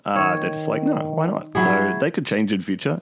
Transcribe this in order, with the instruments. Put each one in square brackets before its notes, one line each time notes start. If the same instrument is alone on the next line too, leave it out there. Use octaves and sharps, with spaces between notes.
[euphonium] D#3 [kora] C#5
[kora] F#3 E4 G#4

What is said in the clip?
Uh, they're just like, no, why not? So they could change in future.